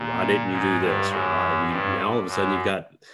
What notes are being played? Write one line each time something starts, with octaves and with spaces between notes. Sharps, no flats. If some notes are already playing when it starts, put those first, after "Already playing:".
Already playing: A#2
G#2
G2
F#2
G2
F#2